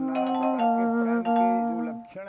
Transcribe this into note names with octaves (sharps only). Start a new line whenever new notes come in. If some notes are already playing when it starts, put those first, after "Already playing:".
Already playing: C4
D#5 F#5
F#5
A5
D#5 F#5
A#3 F5 A5
A#3 F5 A5
F5 A5